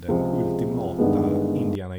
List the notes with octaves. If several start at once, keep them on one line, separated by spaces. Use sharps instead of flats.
C#2 C3 F3 G#3
G1 G2 D#3 G#3 B3